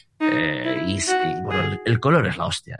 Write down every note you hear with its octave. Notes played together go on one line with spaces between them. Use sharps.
D#4
E4
F#4
G#4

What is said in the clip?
eh, y, y, bueno, el, color es la hostia.